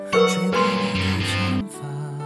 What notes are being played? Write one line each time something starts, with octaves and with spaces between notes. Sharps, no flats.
F#3 A#4 B4 F#5 C#6
F#2 A#2 B4 C6
F#2 G3 D#4
G2 F3 C4